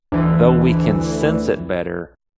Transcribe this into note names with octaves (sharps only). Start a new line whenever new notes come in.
D2 E3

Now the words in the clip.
though we can sense it better,